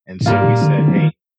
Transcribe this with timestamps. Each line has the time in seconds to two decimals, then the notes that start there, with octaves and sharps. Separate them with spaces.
0.21 G2
0.26 G#2 G3 A#3 F4
0.44 A#2
0.62 D3
0.79 D3
0.88 F3
0.96 D#3